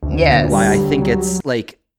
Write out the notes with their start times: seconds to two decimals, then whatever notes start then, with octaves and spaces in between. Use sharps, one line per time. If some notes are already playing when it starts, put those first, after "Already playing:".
0.03 D2
0.27 D2
0.52 G3
0.77 F#3
1.02 F#3